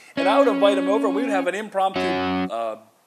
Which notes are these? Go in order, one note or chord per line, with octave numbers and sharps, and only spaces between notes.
C#4
F#3 C#4 F#4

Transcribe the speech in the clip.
and I would invite him over. and We would have an impromptu. Uh,